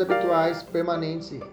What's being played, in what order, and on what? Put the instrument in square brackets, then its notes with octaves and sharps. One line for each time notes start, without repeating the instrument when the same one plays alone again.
[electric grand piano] G4 A#4 D5 F5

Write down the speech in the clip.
habituais, permanentes,